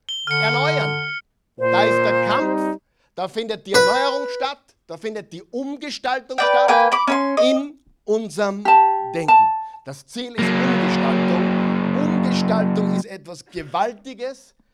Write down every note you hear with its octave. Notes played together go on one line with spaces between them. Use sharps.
G7
D3 F6 C#7
A#2 C5
G3 C4 D#4
B4
B4 D5 G5
A#3 B4 G5 G#5
B5 D6
C#4 B5 C6
D#5
G4 A5
A5
F#3 A#3